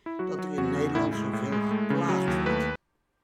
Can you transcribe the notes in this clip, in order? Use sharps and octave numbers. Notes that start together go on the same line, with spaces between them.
E4
F#3 F#4
F#3
E2 F#4
C#3
A2 E4
G#3 E4
A2
G#3
A3
C#3
F#3
D#2
A3 B4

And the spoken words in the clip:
dat er in Nederland zoveel geklaagd werd.